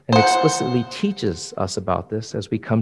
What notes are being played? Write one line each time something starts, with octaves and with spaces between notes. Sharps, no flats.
C5 F#5